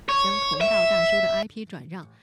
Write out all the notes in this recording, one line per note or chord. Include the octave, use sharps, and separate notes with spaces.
C#5
E5